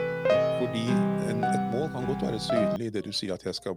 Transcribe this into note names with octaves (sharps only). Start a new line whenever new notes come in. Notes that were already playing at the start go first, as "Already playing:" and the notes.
Already playing: C3 E3 A3 B4
C5
C3 E3 A3 D#5
C3 E3 G3
C3 E3 G3 F#5
C3 E3 G3
E5
C3 E3 G3 D#5